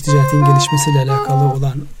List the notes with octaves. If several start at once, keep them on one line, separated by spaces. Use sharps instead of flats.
C5
F4
A#5
G#4
C4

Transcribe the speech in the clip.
ticaretin gelişmesiyle alakalı olan